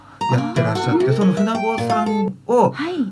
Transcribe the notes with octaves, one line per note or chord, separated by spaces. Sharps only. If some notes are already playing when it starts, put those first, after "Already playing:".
A#5
A#3
E3
F#4
C3
C#4
E5
G5
A#2
F4
A4